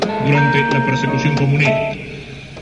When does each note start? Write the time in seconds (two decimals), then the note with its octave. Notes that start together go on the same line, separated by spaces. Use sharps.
0.05 G#3 A4
0.35 A#3 A#5 G6
1.06 D#4 C#5
1.65 D#5 E5 A5